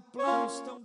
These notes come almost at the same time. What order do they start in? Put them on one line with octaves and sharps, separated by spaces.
C#5 C#4 F4 A#3